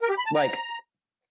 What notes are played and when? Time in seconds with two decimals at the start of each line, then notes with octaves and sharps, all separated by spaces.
0.01 A#4
0.09 G4
0.18 B5
0.26 A5
0.34 A#5